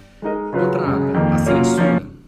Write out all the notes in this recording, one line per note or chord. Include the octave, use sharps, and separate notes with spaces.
G#3 D#4 A#4 D#5
C#3 F#3 C#4 F4 B4
F#2 C#3 G#3
F2 D#3 A#3
F#3 A#3 C#4 F4
F3 A#3 C#4